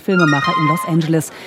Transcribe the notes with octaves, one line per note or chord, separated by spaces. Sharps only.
F6
D#6
A#6
D#6
C6